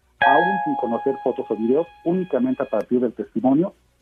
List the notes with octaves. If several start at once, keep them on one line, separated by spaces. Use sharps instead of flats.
C#5 F5 G#5 A5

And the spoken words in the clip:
aún sin conocer fotos o videos, únicamente a partir del testimonio